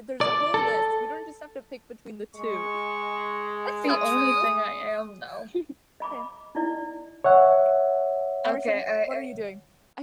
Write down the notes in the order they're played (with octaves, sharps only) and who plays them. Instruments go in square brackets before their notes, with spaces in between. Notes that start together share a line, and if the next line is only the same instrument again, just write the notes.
[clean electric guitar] D5
A4
[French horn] G#3 [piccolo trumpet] C#6
[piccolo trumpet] D#6
[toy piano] D#5 B5 D6
D#4 E4 D5 D#5
[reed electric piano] C#5 E5 F#5